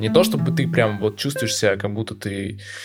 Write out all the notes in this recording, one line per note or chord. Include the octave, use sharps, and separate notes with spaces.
A3
E3
G5
C5